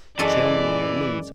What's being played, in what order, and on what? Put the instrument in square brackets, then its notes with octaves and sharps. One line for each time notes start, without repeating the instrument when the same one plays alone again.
[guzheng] F#2 G#3 A4 [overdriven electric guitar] E3 [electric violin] D5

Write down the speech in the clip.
чем а, мыльница.